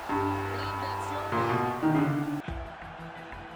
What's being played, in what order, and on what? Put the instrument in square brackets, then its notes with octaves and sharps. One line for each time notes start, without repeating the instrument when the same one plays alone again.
[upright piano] G2
A#2
B2
D#3
C#3
D3